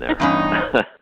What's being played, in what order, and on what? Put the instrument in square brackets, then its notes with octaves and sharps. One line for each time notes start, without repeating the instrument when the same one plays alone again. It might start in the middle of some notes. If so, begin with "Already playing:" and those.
[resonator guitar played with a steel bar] E2 G2 C#4 [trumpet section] D#4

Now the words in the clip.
there.